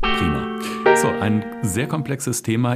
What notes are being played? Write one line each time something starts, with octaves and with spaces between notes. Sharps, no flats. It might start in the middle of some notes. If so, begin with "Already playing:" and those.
A3 F#4 G4
A#3 G4 A#4 G5